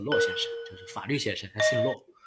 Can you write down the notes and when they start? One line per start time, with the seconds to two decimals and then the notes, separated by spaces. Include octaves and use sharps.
0.12 A#4
1.60 D#5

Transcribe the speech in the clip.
Law 先生，就是法律先生，他姓骆，